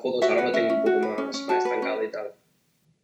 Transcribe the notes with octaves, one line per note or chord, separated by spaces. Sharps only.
F#4 E5
B4 F#5
C#4 E5
C#4
F#4
B4
C#4
C#4
F#4 A5
B4
C#4